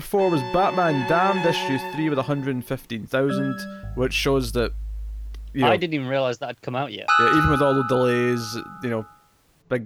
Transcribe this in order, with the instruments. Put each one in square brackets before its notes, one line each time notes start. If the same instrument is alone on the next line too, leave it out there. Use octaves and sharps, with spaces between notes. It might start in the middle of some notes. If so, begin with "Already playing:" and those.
[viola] F#3 A5
[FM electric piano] G3 D5 E6 G#6
G#1
[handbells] G#5 D#6 E6 F#6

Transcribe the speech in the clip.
four was Batman Damned issue three with one hundred fifteen thousand, which shows that you know, I didn't even realize that had come out yet. yeah, even with all the delays, you know, big